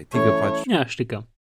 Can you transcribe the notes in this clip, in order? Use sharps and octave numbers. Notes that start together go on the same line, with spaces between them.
E3 A3 C#4 E4 A4 C#5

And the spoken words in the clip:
In Ti ga pač Ja, štikam.